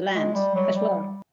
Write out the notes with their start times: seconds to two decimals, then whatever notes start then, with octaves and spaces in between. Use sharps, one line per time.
0.15 G#3
0.35 G3
0.55 F#3
0.74 G3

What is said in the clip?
land yeah. as well.